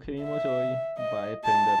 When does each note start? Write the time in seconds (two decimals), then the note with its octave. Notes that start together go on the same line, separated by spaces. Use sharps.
0.22 E5
0.98 D#5
1.44 A5